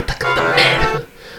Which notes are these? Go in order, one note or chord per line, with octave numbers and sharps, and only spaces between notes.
F4 F#4 G#4 B4 C#5 F5
E2
F#4 G4 B4 D5 F5
B2 E3
F3 A3 F#4 A4